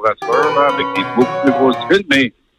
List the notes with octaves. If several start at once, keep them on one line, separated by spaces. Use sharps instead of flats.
G4
A#4
B2 B4
C#4
B2
F#3 C#5
A#2
A#2